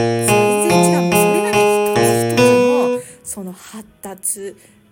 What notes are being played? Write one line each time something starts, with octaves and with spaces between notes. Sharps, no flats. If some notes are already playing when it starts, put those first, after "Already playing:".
Already playing: A#2
G#3
F3
G#3
G#3
A#2
B3